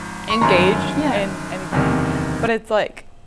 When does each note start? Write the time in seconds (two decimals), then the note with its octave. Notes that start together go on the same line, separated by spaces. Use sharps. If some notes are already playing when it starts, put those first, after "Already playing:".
Already playing: G#1 G#2 F3
0.30 C#6
0.41 G1 F#2 D#3 A#5 C6
1.72 F#1 E2 C3 D#3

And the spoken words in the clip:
engage Yeah. in anything. But it's like